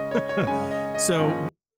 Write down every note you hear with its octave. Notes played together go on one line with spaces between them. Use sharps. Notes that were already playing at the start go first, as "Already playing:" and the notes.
Already playing: C#3 G#3 C#4 D#5
C#5
C#5
C#3 G#3 C#4 G#5
D#5
D#5
G#2 F3 A#3 C#4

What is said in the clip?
yeah. so